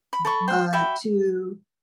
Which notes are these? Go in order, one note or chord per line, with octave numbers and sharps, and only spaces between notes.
B5
A4 B5 C#6
C5 G5
F#4 E5 G5 B5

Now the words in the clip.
mm-hmm. uh, to